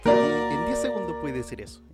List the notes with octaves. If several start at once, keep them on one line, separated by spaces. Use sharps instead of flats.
A#3 F#4 A#4 D5